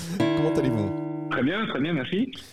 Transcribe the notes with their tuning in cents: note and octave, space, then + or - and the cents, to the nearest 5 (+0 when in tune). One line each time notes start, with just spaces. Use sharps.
D#3 -35 E4 +5 D5 -10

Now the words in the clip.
Comment allez-vous? Très bien, très bien, merci.